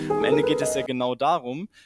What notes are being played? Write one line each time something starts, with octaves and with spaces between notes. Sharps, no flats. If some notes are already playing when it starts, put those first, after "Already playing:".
Already playing: D#3 G3 B3
G#4
A4
A#4
B4
D#5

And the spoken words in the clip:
Am Ende geht es ja genau darum.